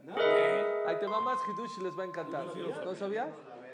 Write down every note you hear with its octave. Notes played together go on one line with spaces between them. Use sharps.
G#4 A#4 B4 D#5 E5
C6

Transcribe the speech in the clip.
Nadie. Ahí te va más Hidush y les va a encantar. ¿No sabían?